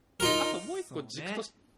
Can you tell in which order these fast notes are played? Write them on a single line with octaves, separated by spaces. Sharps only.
A#4 F4 D#4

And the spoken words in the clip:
で、あともう一個軸とし、